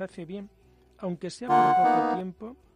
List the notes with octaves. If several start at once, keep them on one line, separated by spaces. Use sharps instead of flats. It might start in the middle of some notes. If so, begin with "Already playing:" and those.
D3 A#3 F4 F#5
A#3 B3 D#4